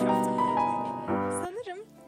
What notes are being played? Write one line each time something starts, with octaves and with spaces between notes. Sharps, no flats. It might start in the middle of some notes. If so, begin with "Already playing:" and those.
Already playing: B2 G3 B3 D#4
G5 A#5
B5
A#5
G#5 B5
G2 G3 B3